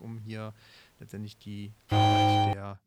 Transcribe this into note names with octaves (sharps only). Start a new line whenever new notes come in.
G#2 G5